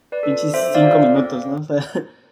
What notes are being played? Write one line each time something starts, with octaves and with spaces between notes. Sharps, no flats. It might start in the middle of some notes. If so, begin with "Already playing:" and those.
B4 D5
F4 A4
C4 C5 E5
D5 F5
F4 A4
C4